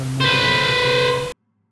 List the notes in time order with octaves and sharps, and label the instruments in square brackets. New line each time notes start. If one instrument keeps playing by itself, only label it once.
[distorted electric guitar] B4 C5